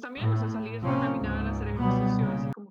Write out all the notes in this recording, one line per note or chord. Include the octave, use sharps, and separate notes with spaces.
A2
C3 F3 A#3 C4 C#4
C#2 G#2
B2 F#3 G3 B3
A#2 C#3